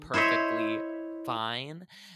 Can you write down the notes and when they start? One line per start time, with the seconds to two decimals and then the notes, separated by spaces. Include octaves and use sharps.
0.14 E4 C5 C#5 D#5 E5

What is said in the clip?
perfectly fine